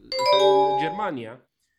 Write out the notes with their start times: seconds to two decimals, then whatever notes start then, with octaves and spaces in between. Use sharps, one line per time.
0.12 C5
0.19 B5
0.26 D5
0.33 G4
0.40 G#5